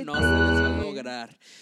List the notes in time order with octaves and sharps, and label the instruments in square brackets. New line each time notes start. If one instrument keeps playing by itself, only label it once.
[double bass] E2 [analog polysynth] F#6